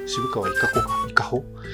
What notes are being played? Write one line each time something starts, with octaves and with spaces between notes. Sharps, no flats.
D6
D#6
G6
E6
C#6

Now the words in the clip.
渋川伊香保か、伊香保